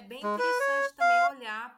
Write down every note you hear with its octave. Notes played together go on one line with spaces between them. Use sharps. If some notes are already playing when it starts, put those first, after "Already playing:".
G#3
B4
C#5
F5